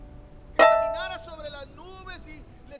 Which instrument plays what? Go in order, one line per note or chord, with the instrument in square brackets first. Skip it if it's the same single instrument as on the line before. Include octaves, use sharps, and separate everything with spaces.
[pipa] D#5 E5 A5